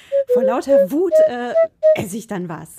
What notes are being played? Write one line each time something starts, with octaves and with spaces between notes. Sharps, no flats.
C#5
B4
C5
C#5
D#5
E5
D#5